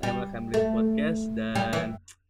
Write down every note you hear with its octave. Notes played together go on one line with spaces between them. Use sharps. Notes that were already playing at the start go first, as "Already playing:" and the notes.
G3
A3
G3
E3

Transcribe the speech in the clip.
I'm this podcast dan